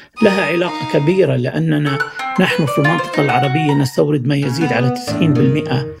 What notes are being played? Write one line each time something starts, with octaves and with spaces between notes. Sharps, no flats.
A#4 D#6
D#4 F5
A4
F#6
C4
C6
B4
D5
F4
C5
D#4
F#5
F#4
A#5
C#3
B3
G#1 E2 A2 D4
D#3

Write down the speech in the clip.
لها علاقة كبيرة لأننا نحن في المنطقة العربية نستورد ما يزيد على 90%